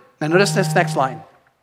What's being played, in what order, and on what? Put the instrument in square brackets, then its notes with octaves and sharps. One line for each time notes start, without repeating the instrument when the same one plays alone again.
[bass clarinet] D#3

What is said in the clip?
Now, notice this next line